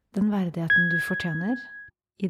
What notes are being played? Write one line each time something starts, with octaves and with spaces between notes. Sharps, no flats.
G#6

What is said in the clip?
den verdigheten du fortjener i